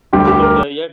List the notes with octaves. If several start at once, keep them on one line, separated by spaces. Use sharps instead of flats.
D2 D3 G3 G4
G4
A#4